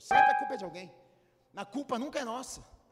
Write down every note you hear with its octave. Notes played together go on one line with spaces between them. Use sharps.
G5 G#5